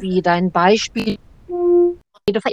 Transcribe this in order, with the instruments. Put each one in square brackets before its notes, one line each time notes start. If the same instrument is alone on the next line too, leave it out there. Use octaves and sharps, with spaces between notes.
[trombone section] F4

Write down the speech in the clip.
wie dein Beispiel, von